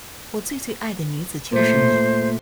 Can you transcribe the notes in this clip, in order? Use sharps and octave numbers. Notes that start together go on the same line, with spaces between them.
A#2 A3 C5